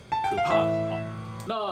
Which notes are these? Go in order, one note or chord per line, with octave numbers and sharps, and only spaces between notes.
A5
G5
F5
A2 E3 E5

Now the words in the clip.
可怕的哈。那